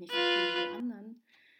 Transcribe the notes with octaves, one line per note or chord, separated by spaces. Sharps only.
F4 B4